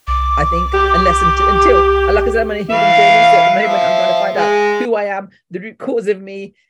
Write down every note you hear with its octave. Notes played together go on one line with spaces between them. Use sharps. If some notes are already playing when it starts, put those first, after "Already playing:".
C2 D6
G4
E3 F5
F3 E5
G#3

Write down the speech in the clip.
I think unless until, until like I said I'm on a healing journey so at the moment I'm trying to find out who I am the root cause of me